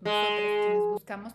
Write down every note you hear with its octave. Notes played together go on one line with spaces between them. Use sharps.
G#3